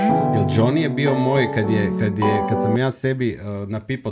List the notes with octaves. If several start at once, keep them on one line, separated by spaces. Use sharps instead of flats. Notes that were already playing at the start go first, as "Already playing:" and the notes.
Already playing: E4 B4 E5 G5
C#3 E3
B2 D3
B2
A4 D5 A5
C#3
F#3 A3
G3 B3 F#4 C#5 G5 B5
G3 B3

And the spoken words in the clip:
Jer Johnny je bio moj, kad, je, kad, je, kad sam ja sebi e, napipao